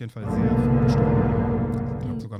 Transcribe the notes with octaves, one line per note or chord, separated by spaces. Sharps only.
F1 B1 G#2 D3 A#3 B3